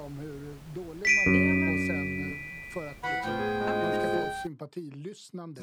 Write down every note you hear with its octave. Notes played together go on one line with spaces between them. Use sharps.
B6 D7 D#7
F#2
E3 F#5 B5
A2 F3 B3 G5
G#4
G#3